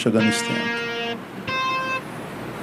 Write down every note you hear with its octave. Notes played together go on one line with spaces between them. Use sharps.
A#3
C5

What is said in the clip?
chegando nesse tempo.